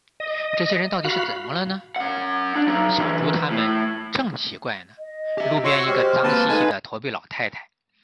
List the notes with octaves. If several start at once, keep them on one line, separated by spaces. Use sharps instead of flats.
D#5
F#4 F5 B5
C#4 F#5
D4
F#3 D#4
D3 E3
A2
D#5
G4 E5
F#4 C#5 C6 E6
G#3 G4 C5 C6 F6
A#3 C4 B4 A5
G#3 D#4 A4 B4 F5 G#5